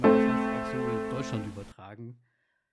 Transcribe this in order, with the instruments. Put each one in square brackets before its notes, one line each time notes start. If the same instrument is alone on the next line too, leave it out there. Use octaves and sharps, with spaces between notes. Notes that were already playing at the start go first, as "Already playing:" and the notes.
[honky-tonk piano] A3 C4